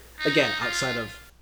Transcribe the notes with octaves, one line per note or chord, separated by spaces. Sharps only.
D#4
F4